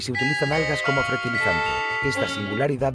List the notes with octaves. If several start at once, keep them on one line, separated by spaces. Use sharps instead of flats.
G#5 B6 F7
C5 D#5 C#7
F5 C#6 F6 F#7
A4 D#5 B6
F7
C#4